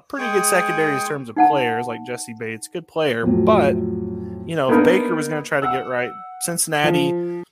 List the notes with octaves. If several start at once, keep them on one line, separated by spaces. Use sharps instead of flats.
G#3 G#4 G5 C#6 D#6
D#4 F#5 A5
F2 A2 F#3
A#3 B3 D4 D#4 A#4
F#5 E6
F3